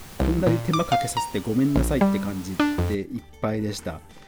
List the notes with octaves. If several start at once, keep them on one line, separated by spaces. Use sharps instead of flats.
C2
A#2
D6
F5
A#5
A#1
G3
D4
F2